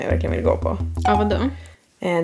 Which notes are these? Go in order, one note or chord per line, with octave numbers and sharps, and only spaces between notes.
E2
E2
E2
E2
E2
E2
F#5
E2 G#5
E2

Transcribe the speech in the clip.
jag verkligen vill gå på. Ja, vadå? Eh,